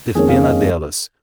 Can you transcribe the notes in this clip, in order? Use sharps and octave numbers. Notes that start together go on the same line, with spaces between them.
F2 D#3 A#3 C#4 G#4
F5
D#5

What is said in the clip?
ter pena delas,